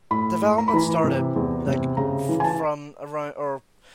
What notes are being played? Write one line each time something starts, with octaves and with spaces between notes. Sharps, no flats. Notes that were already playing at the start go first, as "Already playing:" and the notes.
A2 B5
A2
A#5
B5
E3 A#5
C3
E2
C3
C#3 A#5
E3
G#5
A5